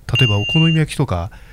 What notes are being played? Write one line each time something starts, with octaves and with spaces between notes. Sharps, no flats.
F7